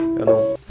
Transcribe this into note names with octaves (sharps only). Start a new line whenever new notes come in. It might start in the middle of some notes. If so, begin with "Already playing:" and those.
Already playing: E4
C#5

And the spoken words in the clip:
あの